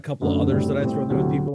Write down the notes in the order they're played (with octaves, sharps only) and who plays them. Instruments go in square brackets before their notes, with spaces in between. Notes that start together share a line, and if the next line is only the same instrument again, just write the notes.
[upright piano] F#2 D3 A3 D4
A2 G3 C4
A2 G3 C4
D2 C3 F#3 C4 E4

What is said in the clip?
couple of others that I throw in there with people.